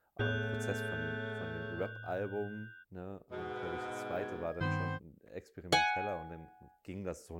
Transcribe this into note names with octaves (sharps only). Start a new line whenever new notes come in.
A2 A3 B3 G#4 C#5 F#6 G6 F7
G#2 B2
D#5 G#6
G2 D#3 B3 C4 C5 G6
F#5 G#5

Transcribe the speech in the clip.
ein Prozess von, von dem Rap-Album, ne? Und dann, glaube ich, das zweite war dann schon experimenteller und dann ging das so,